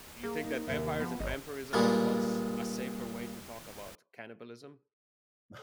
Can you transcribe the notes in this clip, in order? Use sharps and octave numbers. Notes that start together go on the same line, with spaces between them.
A#3 G#4
D#4
D#2 C3 E5
F3 B3
G#1 C#5 D#5
G2 A#2 G3 G#3